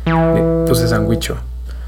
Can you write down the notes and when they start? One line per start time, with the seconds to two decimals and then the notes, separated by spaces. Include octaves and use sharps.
0.07 E3